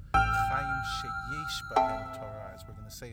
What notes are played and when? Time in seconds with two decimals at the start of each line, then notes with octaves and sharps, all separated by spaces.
0.14 A1 G5 E6 F6
1.76 C4 E5 G5 A5